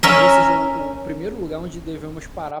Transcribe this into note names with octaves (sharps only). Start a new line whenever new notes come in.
C#4 A#4 E5